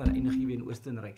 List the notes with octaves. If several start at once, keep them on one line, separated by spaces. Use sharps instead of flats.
C4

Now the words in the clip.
en eindig jy weer in Oostenryk.